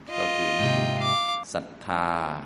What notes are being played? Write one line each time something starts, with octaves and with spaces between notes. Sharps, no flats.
F4 D#5
G#2 C3 G5
F5 D6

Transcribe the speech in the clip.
ก็คือมีศรัทธา